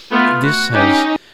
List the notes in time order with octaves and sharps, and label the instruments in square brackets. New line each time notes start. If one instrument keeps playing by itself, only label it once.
[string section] A3 B3 [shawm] F4
[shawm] F#4
[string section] C#4 D#4 [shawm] G4